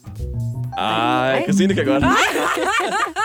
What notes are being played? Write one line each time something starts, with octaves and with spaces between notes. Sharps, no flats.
G#2
C2
A#2
B2
G5
D#4
D5
C#5
G3
A2
D4
C4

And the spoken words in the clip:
Ej, Christine kan godt. Ej,